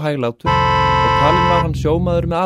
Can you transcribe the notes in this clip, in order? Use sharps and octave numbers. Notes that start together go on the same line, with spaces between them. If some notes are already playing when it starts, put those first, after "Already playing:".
C2 F2 D#3 A4 C5 B5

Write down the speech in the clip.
hæglátur og talin var hann sjómaður með